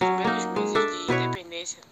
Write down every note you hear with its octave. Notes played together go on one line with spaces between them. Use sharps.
F#3 C#4
A#3 D#4
G#3
D4 A4 E5
B2 E4 B4 C#5